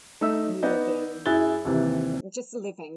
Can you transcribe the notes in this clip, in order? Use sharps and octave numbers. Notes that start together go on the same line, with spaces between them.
A3 D#4 E5 E6
B3 D#4 D5 D#5 G6
F#2 E4 G#4 F#6 A6 G7
D#2 C3 E3